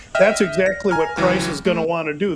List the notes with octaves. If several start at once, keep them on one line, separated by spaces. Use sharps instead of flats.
D#5 E5 G5 F6
A#6
G#5 A#5 F6
C#2 E3 F#3
A3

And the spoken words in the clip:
That's exactly what Price is going to want to do.